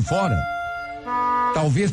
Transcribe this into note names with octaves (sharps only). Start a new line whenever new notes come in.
F5
B3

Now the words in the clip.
fora, talvez